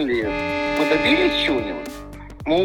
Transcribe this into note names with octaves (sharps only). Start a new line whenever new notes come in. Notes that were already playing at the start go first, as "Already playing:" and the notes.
D4 G#4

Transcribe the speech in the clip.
лет. Мы добились чего-нибудь? Мы